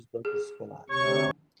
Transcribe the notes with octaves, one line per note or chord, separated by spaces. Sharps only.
G#4
D2 C3 C#5 C#6